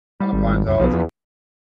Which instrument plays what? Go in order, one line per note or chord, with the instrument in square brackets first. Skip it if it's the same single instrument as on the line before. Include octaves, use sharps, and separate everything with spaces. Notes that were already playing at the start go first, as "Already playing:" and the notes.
[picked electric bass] G3
[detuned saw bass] G#1
[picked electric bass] F#1 C2 F#2
[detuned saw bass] B1 [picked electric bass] F3 G3 B3
[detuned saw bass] E2